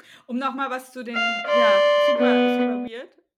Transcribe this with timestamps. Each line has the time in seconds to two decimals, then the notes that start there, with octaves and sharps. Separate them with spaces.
1.14 F5
1.47 D5 C6
2.18 B3